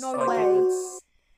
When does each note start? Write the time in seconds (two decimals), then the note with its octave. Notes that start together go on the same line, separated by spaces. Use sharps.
0.14 D5
0.21 C5
0.28 F#4